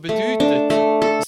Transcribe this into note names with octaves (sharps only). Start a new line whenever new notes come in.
A3
D4
A3
A4